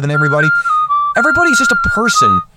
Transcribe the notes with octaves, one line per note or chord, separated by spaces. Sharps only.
F6
G6
F6
F6
D#6
D6
G6
F6
F6
D#6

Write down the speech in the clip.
than everybody everybody's just a person.